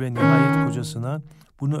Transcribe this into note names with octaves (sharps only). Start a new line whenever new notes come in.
D#3 C#4